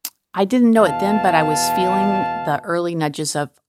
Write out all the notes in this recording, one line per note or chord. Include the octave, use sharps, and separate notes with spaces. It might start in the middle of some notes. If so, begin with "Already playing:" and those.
E2 B2 F5 A5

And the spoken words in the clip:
I didn't know it then, but I was feeling the early nudges of